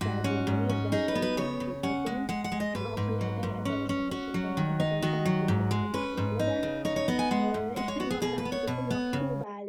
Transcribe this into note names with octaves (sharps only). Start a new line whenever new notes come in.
G#2 F#4
C#4
G#2
C#4
D#4 G#4
B4
B3
B4
C#3 C#5
C#3
C#4 F#5
G#3
G#3 F#5
F#5
G#3
D#5
G#2 B4
G#2
F#3
G#2
C#4
C#4
C#4 F#4
F#3
D#3
D#4
D#3 F#4
F#3
G#2
G#3
C#4 B4
G#2
D#4
C#3
D#4 C#5
C#5
B3 D#5
G#5
G#3 F#5
G#2
G#3 F#5
C#5
B3 F#4
G#4
B2 G#4
B4
B3
C#5
B2 C#5
B3
C#3